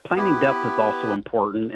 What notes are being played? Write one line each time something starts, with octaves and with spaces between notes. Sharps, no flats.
B3 E4 G4 B4